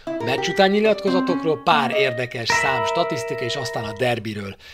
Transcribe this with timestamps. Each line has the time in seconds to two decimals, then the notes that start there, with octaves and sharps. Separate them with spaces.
0.07 E4
0.20 A#4
0.38 G4
0.85 D5
1.07 C4
1.28 C#4
1.71 A#3
1.92 D#5
2.50 A#4 E5 B5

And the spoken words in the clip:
meccs után nyilatkozatokról, pár érdekes szám, statisztika, és aztán a derbiről.